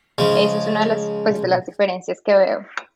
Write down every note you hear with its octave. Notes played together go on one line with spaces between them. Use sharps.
C#3 F3 G#3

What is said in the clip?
Esa es una de las, pues, de las diferencias que veo.